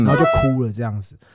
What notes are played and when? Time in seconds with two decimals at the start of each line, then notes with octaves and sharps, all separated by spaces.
0.08 D#5
0.13 B4
0.18 F#4
0.24 E5